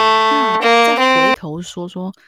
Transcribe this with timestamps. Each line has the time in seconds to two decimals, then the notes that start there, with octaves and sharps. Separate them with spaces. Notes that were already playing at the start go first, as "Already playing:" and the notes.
Already playing: A3
0.61 A#3
0.99 C4